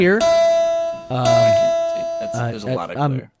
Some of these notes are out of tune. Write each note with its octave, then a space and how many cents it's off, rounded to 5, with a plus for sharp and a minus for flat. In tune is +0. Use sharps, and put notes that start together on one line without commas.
E4 +20
E4 +20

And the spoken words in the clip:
here. I Um, can't see. That's, uh, there's a lot of I'm- glare.